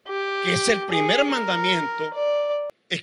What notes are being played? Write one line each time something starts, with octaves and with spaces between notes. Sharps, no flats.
G4
G#4
A#4
D5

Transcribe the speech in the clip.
que es el primer mandamiento, es